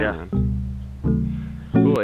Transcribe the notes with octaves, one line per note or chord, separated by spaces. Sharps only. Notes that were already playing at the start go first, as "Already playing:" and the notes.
Already playing: C#2
C#2 B2 G3
C#2 C3 D#3 F#3 A3
A#2 F3 A3 C#4 F#4